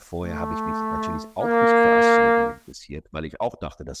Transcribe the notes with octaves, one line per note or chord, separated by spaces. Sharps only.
A3
A#3